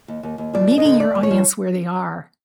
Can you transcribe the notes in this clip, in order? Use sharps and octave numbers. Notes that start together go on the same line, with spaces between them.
D#2
D#2
D#2
F3 D5
D#2
D#5
D3
D#2 D5
D#2
C#5
F3